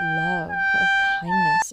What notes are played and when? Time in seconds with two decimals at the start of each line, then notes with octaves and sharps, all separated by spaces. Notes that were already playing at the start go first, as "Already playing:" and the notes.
Already playing: G5
0.50 G5
1.27 A5